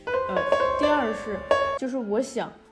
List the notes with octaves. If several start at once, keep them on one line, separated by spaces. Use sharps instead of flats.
B4
C5
C#5
C#5
C5
D5
C#5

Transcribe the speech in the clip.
呃，第二是，就是我想，